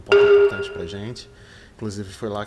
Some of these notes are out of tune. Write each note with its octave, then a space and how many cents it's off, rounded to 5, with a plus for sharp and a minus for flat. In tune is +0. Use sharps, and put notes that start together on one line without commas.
G#4 -45